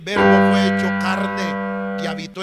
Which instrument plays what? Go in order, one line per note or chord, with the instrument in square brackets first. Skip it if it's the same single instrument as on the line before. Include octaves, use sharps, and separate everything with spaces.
[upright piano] G2 G4